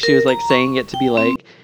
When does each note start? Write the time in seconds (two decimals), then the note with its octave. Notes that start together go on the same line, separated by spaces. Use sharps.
0.03 A#4
0.28 A#5
0.50 C#6
0.94 G5
1.17 C4